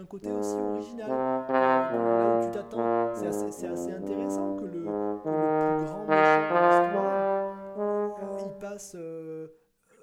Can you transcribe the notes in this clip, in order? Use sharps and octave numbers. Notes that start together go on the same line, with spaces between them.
G#2
C3
C3
A#2
A#2
G#2
F2
G2
G#2
D#3
D#3
F3
G3
G#3
G3